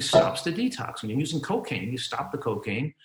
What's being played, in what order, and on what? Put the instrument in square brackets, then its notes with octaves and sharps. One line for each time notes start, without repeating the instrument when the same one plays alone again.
[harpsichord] C#3 E3 E4 A4